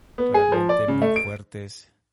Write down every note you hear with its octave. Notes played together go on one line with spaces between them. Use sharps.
B3
G#4
F3
D5
C#3
A3
D7